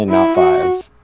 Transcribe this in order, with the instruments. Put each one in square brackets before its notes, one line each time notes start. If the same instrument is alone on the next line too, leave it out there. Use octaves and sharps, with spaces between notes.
[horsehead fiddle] E4
F#4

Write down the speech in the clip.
and not five.